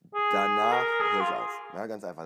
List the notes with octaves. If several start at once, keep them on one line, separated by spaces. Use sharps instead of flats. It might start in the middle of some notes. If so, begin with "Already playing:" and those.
G#4
A#4
G#4
F4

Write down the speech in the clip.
danach höre ich auf. Ja, ganz einfach.